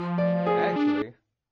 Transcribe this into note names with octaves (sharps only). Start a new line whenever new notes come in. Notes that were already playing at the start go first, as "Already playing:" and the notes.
Already playing: F3
D5
G#4
D4